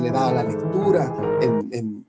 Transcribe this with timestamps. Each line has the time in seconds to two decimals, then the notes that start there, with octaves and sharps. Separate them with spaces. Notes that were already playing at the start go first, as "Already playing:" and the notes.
Already playing: E3
0.09 G#2
0.27 G#2 A4
0.46 G#2
0.63 E3
0.81 G#2 G#4
0.96 E3 G4
1.10 G#4
1.18 G#2 A#4
1.37 E3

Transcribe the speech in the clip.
le da a la lectura en,